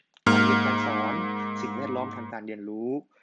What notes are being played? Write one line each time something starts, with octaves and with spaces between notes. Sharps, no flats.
G#2 A#3 F6